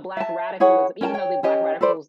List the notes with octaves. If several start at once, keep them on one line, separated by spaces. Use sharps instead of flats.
E5 A5
E4 G#4 C#5 F#5
C#4 A#4 G5 A5
C#5 G5
C#4 G4 D#5
A4 B4 C5 D5